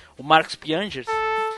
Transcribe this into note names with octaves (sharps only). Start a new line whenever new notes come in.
A4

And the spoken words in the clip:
o Marcos Piangers,